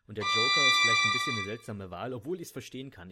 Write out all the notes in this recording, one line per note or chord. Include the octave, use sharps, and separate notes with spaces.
D6 B6